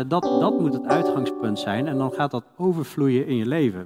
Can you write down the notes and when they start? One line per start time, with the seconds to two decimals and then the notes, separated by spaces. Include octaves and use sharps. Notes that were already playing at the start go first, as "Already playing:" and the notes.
0.23 B3 C#4 D4 G4
0.90 D4 F#4 G4 C#5 D5